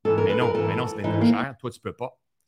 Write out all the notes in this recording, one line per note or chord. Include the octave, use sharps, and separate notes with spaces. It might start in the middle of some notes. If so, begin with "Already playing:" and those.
G#2 E3 A4
A#4
B4
A#4
G#2 E3 A4
G#2 E3 D#4
A#3